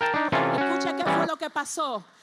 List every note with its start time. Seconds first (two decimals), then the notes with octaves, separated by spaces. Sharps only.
0.01 A#4 G5 A5
0.14 D4 D#4
0.32 C3 E3 C#4 F4 A4
0.58 C#4 F#4
1.06 E3 G3 B3 C#4